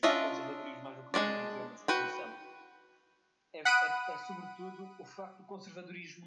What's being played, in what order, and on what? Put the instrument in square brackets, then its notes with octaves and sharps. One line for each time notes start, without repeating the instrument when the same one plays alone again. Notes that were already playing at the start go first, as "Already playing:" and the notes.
[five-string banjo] C#4 D4 F4 D#5 E5
G#3 C4 D4 D5
F#4 B4 G5
[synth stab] F#5 B5 D#6 F#6 D7 D#7